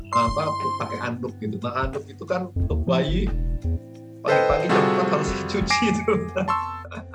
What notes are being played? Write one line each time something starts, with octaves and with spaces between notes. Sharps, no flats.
C6
F2
D#2
F3
G1
E1
E2
A4 B4 C5 D#5 G5
C3 G3 F4 F#4 G#4 A4
G#5 D6 A#6 C7 D7
A5 C6 C#6 E6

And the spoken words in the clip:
apa pakai anduk gitu. Nah anduk itu kan untuk bayi pagi-pagi jam 4 harus saya cuci itu.